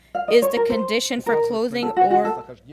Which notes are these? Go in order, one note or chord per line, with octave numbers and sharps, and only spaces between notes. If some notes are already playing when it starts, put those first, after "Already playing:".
F5
D#5
C#5
A#4
C5
A#4
A4
F#4
F#4
A4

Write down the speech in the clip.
is the condition for clothing or